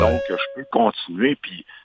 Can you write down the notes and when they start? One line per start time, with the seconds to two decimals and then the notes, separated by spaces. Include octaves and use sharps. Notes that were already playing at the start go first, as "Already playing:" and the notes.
Already playing: C#5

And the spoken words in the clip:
Donc, je peux continuer puis